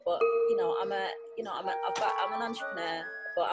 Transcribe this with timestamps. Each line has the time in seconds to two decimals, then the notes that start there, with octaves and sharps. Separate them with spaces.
0.21 A#4
1.62 A#4 G5
2.02 A4 G5 B5 C#6
2.31 D6
2.58 C#4 D#5 D#6 F#6
2.77 A4
3.00 G#6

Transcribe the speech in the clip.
But you know i'm a you know i'm a, I've got, i'm an entrepreneur but